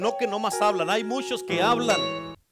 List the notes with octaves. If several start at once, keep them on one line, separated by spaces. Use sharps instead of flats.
C#5 G5
F#4 A#4 G#5
A2 E3 G#3
C#5